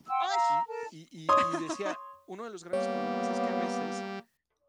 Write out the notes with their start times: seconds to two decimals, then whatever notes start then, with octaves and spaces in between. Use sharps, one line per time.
0.09 F#5 G5 C6 E6
0.28 F5 A#5 E6
0.66 A4 A#4 A5
1.29 C#5 C6 D#6
2.73 G3 A#3 B3 C#5